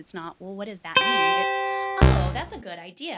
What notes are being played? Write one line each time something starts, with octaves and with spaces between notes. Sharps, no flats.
G4 C5
C2